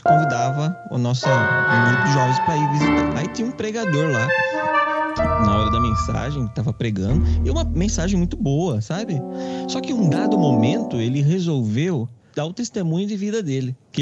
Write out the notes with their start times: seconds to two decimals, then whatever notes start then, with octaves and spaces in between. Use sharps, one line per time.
0.06 F5
1.23 A2 F#4 C5 D#5 A#5 C6
1.67 A2 F#3 A5
2.79 D#2 D#3 D4 F#4 A4 C6
3.82 C5
4.11 C5
4.27 A5
4.54 D#4
4.72 D5
4.85 D#4
5.17 E1 C2 A2 A#3 A#4 E5 D6
7.08 D#1 A#2
8.98 F#3 C4
9.94 F#3 G3 A3 B3 D4